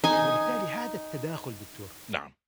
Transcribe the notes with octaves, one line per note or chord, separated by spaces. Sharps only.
D#4 G#5